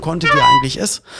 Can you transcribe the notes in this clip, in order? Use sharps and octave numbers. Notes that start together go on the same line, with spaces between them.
A#4
D5
C#5
B5